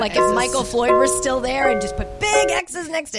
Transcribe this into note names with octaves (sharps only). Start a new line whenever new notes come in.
F#4 B4 D#5
F#4 B4 D#5
G#4 C#5 F#5
G#4 C#5 F#5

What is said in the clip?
Like of if Michael Floyd were still there, I'd just put big X's next to